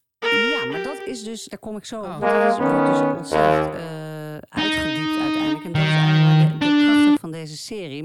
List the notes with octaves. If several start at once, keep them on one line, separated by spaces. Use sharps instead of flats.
A#4
G4
G#3 A#3
D#3 B3 C#4
D#2
D#4
D#3
D4